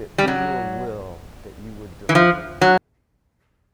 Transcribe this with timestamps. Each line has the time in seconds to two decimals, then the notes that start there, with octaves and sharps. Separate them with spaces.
0.18 G3
0.28 F#3
2.09 E3
2.15 F3
2.61 F#3